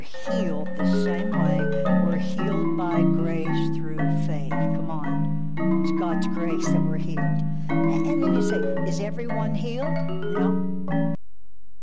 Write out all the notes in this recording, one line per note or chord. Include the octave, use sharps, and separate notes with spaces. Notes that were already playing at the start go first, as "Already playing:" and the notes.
C5
F#3 A3 C4 C#5
C5
C5
F#3 C#4 C5
G#4
C5
C5
D#3 F#3 C4 C5
C#5
A4
C#5
F#3 A3 C4 C5
C5
E3 A3 C4 F#4
E4
D#4
E4
D#3 F#3 C#4 E4
F#4
D#3 A3 C4 E4
D#3 G#3 C#4
E3 G#3 C4 D#4
D#3 G#3 C#4
F#3 C4 E4
D#4
E4
D#4
F#3 A3 C4
D#4
E4
F#4
D#3 F#3 C#4 D#4
D#3 G#3 C4
E3 G#3 C#4 E4
D#4
E4
E4
F#3 C#4 F#4
G#4
A4
C#5
E3 C4
D#3 G#3 C4 D#5
E3 C4 E5
E5
F#4
G#4
F#3 C#4 A4
E3 A3 C#4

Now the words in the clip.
healed the same way. We're healed by grace through faith. Come on. It's God's grace that we're healed. And then you say, is everyone healed? No.